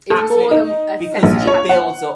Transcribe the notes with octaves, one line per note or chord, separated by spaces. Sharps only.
A4
D#4
A#1
C#5
F#5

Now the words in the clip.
is more than a because sentence you it had builds before.